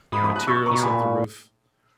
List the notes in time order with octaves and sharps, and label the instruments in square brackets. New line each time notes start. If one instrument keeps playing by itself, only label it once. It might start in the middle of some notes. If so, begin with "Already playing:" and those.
[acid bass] G#2 [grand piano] B5 D#6
[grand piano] B5 D#6
D#6 F#6
C#6 E6
A#5 C#6
[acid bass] B2
[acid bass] A#2 [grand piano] G#5 B5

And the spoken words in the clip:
the materials of the roof.